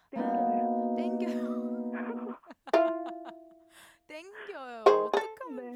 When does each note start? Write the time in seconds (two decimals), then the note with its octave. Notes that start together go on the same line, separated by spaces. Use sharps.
0.16 A#3 B3 D#4 F#4
2.73 E4 F4 F5
4.86 D#3 G#4 C5
5.13 G#4 A4